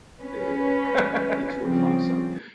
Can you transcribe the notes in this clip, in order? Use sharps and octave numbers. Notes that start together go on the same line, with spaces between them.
C#4 B4
C#3 F3 G3 C4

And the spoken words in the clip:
øh, i Tour de France sammenhæng.